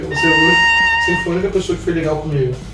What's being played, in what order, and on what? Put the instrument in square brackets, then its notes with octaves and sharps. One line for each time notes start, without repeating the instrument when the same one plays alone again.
[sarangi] A#5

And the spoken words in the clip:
Você é sempre foi a única pessoa que foi legal comigo.